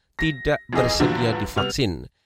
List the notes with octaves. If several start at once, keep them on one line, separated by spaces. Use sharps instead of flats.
A#6
F2 E3 G#4 D#5
E2 G2 D3 F3 F#3 D4
C3 G3 B3 F6 F7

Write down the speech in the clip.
tidak bersedia divaksin.